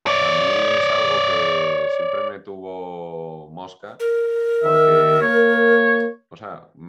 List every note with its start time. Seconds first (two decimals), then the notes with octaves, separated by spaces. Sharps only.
0.07 C#5 D5
4.00 A#4
4.63 D#3 E5
5.22 A#3 C#5